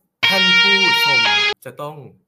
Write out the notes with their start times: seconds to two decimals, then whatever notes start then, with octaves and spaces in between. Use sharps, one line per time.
0.24 A#4
1.26 G#4 G#5